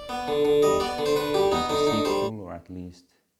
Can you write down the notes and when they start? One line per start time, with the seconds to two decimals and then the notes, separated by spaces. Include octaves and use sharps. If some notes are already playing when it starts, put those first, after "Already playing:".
Already playing: D5
0.09 B3
0.28 D3
0.45 D3
0.63 G3 D#5
0.80 B3 D5
0.98 D3
1.06 C5
1.16 D3 B4
1.34 G3 G4
1.52 B3 D#4
1.69 D3 D#4
1.87 D3 D#4
2.05 G3 C5